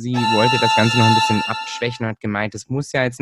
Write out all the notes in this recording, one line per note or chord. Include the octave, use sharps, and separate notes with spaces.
A5 E6 F6